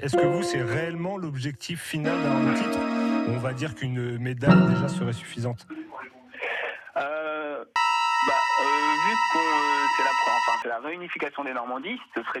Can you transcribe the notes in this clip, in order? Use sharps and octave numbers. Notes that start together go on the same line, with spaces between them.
F4 C5
A#3 C#4 D#4 E5 D#6 D#7
C#3 E3 F#3 A#5 E6 F6
A#5 B5 E6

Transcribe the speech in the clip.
Est-ce que vous c'est réellement l'objectif final d'avoir le titre ou on va dire qu'une médaille déjà serait suffisante? Euh, bah, euh, vu qu'on euh, c'est la enfin c'est la réunification des Normandies, ce serait